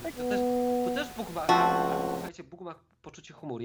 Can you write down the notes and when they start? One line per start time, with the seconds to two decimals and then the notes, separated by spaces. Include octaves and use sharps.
0.16 B3
1.49 C#2 F3 A3 C4 F#4